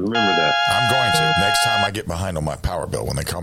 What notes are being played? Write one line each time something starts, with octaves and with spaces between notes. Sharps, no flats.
F5 G#5